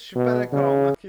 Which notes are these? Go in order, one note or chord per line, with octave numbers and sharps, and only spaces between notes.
B2
C#3